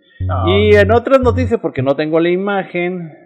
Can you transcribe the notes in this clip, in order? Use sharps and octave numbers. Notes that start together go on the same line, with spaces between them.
F#2
E2
F#2
B2